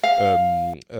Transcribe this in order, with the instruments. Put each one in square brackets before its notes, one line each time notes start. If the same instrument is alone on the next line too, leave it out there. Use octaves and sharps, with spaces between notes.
[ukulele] F5